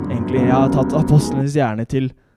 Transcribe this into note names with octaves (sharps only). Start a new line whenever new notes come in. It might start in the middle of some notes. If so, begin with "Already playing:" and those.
Already playing: G1 F2 D3 F#3 A3
E1 D#2 C#3 F#3
D#3 G#3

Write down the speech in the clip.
egentlig. Jeg har tatt apostlenes hjerne til,